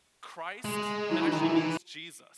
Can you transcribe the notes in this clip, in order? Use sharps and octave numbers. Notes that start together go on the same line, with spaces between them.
G#3
F#3 E4
E3 D#4
D#3
E4
E3
E3 D#4